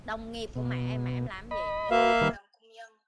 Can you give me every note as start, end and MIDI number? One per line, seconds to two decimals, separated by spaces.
0.56 1.26 47
1.51 1.90 75
1.51 1.90 83
1.91 2.28 58
1.91 2.12 66
1.91 2.12 71
1.91 2.28 76
1.91 2.28 77
2.21 2.29 51
2.21 2.29 55
2.21 2.29 71